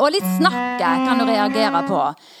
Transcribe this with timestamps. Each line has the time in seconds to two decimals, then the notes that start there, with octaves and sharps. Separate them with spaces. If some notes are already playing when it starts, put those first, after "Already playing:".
0.18 F#3
0.51 B3
0.84 C4
1.50 C#4